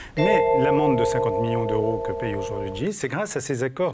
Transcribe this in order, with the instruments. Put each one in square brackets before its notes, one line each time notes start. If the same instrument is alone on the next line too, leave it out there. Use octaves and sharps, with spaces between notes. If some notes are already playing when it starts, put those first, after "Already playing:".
[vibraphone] A#4 C5 E5 A5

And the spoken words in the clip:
Mais l'amende de 50 millions d'euros que paye aujourd'hui GE, c'est grâce à ces accords